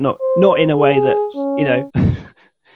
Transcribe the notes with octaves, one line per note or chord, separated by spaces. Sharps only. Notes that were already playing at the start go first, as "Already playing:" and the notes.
C5
G#4
C#4